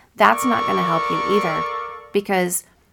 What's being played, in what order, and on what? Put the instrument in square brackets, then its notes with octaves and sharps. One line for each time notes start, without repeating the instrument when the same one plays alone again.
[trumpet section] A4 A#4 D5 F5 C#6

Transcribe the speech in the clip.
That's not going to help you either because